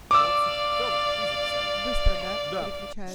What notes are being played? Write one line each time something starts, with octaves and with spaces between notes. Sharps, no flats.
D5 F5 D6 E6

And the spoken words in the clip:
молодцы, сразу пошли и записали. Быстро, да? Да. Переключается.